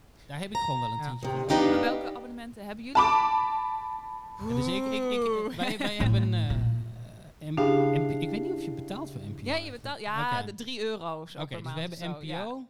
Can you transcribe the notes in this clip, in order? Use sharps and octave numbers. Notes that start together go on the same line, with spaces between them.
A#5
C3 D#3
B3 D4 D#4 G4 B4 F5
A5 B5 D6
A2
A#2
C#3 D4 E4 G4 G#4 F5